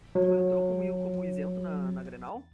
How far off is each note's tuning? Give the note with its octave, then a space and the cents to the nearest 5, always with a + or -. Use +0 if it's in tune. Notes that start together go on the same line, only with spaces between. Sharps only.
F#3 -20